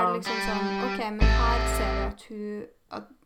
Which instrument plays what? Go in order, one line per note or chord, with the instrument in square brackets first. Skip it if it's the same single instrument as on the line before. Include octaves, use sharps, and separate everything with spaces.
[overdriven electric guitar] G3
[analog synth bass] A1 [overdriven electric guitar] C3 A4